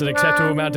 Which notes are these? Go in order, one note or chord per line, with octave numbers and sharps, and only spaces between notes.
D4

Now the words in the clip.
an acceptable amount